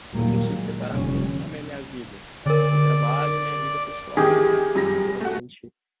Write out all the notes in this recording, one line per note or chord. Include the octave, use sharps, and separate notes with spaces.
D#2 A#2 D#3 F#3 G3 A#3
G#3
F1 B2 D3 G3 C#4
D3 A#4 D5
D#3 E3 G4 G#4
F#2 G3 A#6
A3 F#4